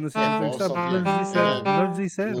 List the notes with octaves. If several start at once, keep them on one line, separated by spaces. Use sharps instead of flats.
A3
F3
G3
G#3
G3